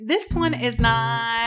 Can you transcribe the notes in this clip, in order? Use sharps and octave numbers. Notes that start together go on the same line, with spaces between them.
B2
C3